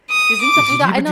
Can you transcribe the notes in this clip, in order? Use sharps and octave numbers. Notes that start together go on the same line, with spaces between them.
D#6
D6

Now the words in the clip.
Wir sind doch Ich wieder liebe einer.